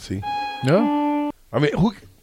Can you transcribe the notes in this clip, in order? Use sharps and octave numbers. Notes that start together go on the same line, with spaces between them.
G#5
D4